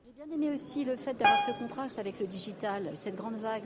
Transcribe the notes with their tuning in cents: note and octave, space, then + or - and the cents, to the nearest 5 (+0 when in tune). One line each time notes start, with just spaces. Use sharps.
G#5 -30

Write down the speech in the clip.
J'ai bien aimé aussi le fait d'avoir ce contraste avec le digital, cette grande vague